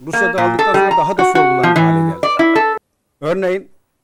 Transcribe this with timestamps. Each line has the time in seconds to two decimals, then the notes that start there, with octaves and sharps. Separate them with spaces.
0.13 A#3
0.38 A#2
0.59 A4
0.74 G3
0.91 A#5
1.19 F#4
1.35 F#4
1.63 F3
1.76 E3
2.23 D5
2.39 E4
2.56 A4